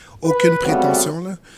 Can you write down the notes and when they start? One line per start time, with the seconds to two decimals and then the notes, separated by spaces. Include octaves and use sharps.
0.25 B4
0.64 C#3 G3 A3 B3 C4 F#4